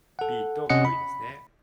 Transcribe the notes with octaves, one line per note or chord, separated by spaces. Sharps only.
A4 F#5
C3 C#4 D#5 F#5 C#7
B5